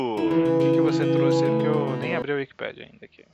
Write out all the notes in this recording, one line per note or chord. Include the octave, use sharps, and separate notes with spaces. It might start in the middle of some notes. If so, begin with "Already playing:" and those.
E4
E3
C#3
C#3
C#3
E3
C#3
E4
C#4
A3
A3
F#4
B2
B2